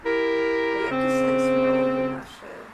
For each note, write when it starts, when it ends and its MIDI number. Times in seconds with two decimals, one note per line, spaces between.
0.05 0.87 64
0.05 0.87 67
0.05 0.87 70
0.90 2.15 49
0.90 2.15 60